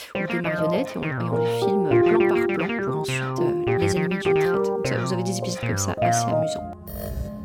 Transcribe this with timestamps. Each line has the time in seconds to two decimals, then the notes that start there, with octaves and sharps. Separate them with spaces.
0.15 G3 C5
0.30 A#3
0.44 F3 D#5
0.58 D#5
0.74 C5
1.03 D#3
1.11 C3
1.17 A#2
1.33 A#4
1.62 G4
1.91 A#2 F4
2.00 G4
2.06 F3 F4
2.20 G3 G4
2.35 A#3
2.49 G3
2.59 F3
2.69 A#3
2.78 G3 G4
2.87 C3
2.94 D#3
3.08 C3
3.38 F4
3.67 A#2 G4
3.82 G2
3.96 D#3
4.11 G3
4.25 F3 G4
4.35 D#3
4.45 F3
4.54 G3 A#4
4.85 C3 C5
4.94 A#2
5.04 C3
5.13 A#2
5.42 C5
5.63 A#2
5.72 G2
5.97 D#5
6.02 A#2 F5
6.31 D#5